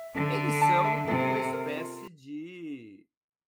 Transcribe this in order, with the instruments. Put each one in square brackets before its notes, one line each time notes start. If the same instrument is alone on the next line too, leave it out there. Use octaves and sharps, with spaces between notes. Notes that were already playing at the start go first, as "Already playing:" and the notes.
Already playing: [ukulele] E5
[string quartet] D3 [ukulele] A4
[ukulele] A4
A5
E5
[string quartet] C3 [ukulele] A4
[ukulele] A4
A#4
F4